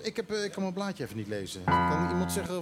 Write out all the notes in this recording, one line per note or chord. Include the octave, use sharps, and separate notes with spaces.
F2 B5